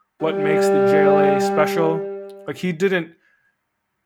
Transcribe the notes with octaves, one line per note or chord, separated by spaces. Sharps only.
G3